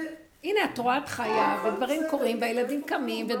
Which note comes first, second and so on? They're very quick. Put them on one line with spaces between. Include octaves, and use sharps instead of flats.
F#4 A5 G4 C5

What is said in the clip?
הנה, את רואה את חיה, הכל ודברים קורים, והילדים הכל קמים, בסדר.